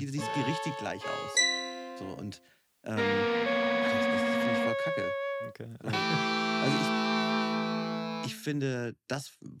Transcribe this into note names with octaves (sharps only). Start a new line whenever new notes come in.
A4 C#5
G#4 C#5
C4 F4 B6
A#3 B3 A#4
C#5
E3 A3 G4